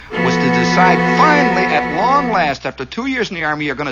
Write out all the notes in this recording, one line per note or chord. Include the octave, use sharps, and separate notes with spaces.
F3 B3 F#4 A4